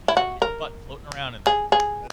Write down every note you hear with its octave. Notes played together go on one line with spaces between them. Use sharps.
E4
F#4
A#4
G#4
G#4